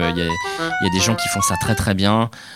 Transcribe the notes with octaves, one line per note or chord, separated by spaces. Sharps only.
A#3
B4
B5
G4
E3
F#5
A#5
F3
F5
C#6
A5
G4